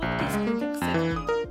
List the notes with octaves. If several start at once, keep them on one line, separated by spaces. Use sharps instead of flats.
A#1
C#2
G#3
A#3
D4
F2
E3
D#6
A#4